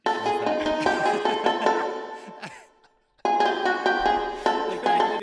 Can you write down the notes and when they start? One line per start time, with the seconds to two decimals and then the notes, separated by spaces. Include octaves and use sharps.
0.06 A4
0.26 G#4
0.46 D#4
0.66 D#4
0.86 G4
1.06 G#4
1.25 A4
1.46 A4
1.66 A4
3.25 G#4
3.40 G#4
3.45 G4
3.65 F#4
3.86 G4
4.06 G#4
4.46 A4
4.86 G#4
5.00 A4